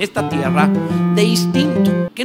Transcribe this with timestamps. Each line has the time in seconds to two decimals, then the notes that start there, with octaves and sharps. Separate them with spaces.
0.17 D3
0.31 E3
0.45 F3
0.58 G3
0.75 E3
0.90 F3
1.54 F3
1.65 F3
1.75 G3
1.86 F3